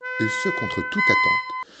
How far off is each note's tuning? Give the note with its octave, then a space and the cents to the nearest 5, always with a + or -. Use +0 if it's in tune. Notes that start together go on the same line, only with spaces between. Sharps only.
B4 +45
C6 -45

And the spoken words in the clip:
et ce contre toute attente,